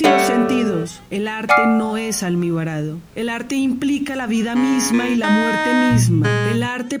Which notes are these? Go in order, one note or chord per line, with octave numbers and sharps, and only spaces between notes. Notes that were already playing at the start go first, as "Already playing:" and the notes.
G3 A3 G4 C#5 F#5
D5 F#5 G#5 D6 F6 C7
C#3
A#2
D#4
A#2 G3
G#3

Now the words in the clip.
y los sentidos. El arte no es almibarado. El arte implica la vida misma y la muerte misma. El arte